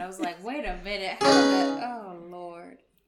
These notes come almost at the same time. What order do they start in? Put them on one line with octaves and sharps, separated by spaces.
G#4 C#4 D#4 B4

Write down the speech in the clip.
I was like, wait a minute, how the oh lord.